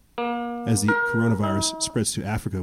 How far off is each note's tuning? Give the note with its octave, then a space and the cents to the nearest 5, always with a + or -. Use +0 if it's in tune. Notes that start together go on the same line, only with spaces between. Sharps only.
A#3 +35
A#4 +25
D#4 +45